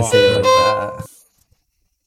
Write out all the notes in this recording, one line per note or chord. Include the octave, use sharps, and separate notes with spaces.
B4
C5